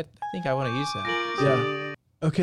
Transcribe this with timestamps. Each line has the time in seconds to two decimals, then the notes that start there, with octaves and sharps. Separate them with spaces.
0.22 G#5
0.62 C#6 D6 G6
1.05 F4 A#4 A#6 D7 F#7
1.38 D3 G4 D5 D#6 D#7